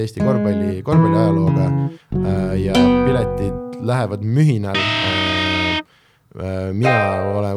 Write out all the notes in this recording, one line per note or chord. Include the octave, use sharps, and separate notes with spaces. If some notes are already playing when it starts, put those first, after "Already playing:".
G#3
E3
C#3
F#1 F#3
B3 G5
D#4 E5
A4 C5 D#5 F5 G5